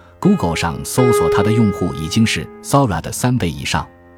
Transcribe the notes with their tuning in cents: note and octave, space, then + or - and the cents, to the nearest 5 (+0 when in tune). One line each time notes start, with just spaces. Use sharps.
G#4 +5
G#4 -10